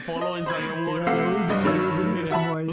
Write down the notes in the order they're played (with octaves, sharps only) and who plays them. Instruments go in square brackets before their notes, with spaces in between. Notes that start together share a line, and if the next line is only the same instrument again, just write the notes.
[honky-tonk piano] D#5
C5 B5 G#6
C3 A3 F5 F#5 E6 C7
F#1 G2 G3 D#5
G2 D#3 C#5 E6
F#4 E5 A5 B5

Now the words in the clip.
Follow Instagram gua Iya, dong. ya, we've been there, we've been there Iya. semuanya.